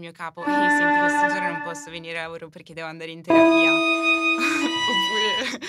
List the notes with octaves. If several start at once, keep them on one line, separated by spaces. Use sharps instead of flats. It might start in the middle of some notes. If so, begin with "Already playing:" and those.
D4 A5
E4 D#6
B5